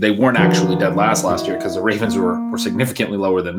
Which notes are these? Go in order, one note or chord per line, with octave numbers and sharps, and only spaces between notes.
D#3 F3 G3 D4 F#4 B4
E4 F#4 D#5 E5
A#3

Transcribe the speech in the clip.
They weren't actually dead last last year because the Ravens were were significantly lower than